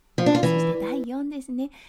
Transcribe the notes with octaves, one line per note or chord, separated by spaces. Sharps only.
F3
D4
F4
E3